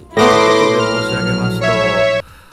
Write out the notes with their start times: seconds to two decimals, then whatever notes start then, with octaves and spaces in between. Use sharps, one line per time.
0.17 A2 A3 B3 E4 C6 D6 A#6
0.79 A#1 F#3 F6
1.61 C#5 E5